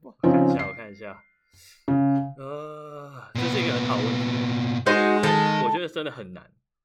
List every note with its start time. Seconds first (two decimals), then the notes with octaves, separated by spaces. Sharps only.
0.23 C#3 F3 C4 C#4 D#4
0.59 C7
1.88 C#3
3.35 A#2 B3
4.86 G#3 D#4 F#4 C5
5.23 D#3 A4